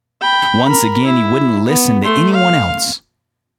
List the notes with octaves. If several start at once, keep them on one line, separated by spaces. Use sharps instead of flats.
G5 B5
A#4 B5
E4
B3
A3 C6
F5